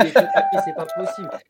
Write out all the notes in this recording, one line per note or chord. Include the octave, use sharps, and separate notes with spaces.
G5
E5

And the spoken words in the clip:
c'est pas possible.